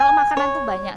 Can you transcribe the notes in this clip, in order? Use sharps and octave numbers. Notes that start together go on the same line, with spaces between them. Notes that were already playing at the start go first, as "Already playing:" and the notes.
Already playing: G#5
C#5